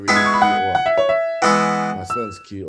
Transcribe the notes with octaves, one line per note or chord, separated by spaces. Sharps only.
G#3 B3 E4 G#4 B6
G#6
C#6
B5
F#5
F#5
E5
C#5
E5
E3 G#3 B3 E4 F#5
E6